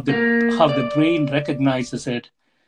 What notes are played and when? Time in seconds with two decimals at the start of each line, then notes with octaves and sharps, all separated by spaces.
0.09 A#3
0.69 D5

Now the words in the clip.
the how the brain recognizes it,